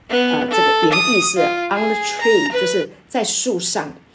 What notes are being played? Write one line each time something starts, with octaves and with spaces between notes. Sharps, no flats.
B3
A4
D#6
F4
G#4
A#5
B4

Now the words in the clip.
呃这个原意是 on the tree，就是在树上，